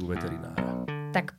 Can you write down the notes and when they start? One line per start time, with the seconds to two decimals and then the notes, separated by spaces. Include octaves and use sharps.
0.16 E2
0.57 B1
0.88 D3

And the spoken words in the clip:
u veterinára? Tak